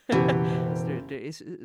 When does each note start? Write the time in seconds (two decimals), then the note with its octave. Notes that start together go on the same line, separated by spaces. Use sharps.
0.12 F#1 B2 E3 G4